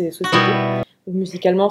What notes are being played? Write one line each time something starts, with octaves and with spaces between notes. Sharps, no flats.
F#4
B2 G3 B3 E4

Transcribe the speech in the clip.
et société. Musicalement,